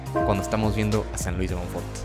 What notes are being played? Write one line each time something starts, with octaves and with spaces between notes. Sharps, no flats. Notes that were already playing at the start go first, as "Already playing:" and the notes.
E4 G#4 D#5 F5 C6 G6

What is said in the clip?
cuando estamos viendo a San Luis de Montfort.